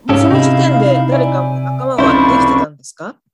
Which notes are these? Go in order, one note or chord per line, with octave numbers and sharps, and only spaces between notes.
G#2 C#3 C#4 G4 A4 F5
C3 D#4 E4
D5 E5 G#5
F1 C#2 D4 E4 C5 B5 C#6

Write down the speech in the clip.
もうその時点で誰かもう仲間はできてたんですか？